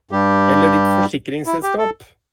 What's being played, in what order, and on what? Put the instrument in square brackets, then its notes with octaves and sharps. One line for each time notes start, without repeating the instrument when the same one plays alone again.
[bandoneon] G2 G3 G4
E4
G4
A4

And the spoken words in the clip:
eller ditt forsikringsselskap,